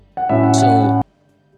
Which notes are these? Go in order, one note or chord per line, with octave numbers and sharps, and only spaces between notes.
F#5
A2 F#3 C#4 E5
F#5
F#5
F#5
F#5